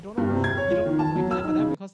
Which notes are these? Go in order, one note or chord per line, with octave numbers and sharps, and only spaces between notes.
G2
C3
G#6
C#5
F4
D#3
A5
F#3
E6
D#4
C#3